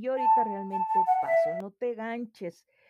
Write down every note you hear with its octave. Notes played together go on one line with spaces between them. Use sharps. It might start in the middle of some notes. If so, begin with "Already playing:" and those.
A5
A5
A5
F#5
E5